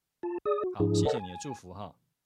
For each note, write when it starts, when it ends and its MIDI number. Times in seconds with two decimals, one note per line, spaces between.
0.23 0.38 65
0.23 0.38 81
0.45 0.63 68
0.45 0.63 74
0.45 0.63 87
0.64 0.74 66
0.80 1.05 44
0.80 1.05 53
0.80 1.05 62
0.80 1.05 64
0.80 1.05 68
1.05 1.18 69
1.05 1.18 70
1.05 1.18 73
1.05 1.18 75
1.05 1.18 78
1.05 1.18 81
1.19 1.58 80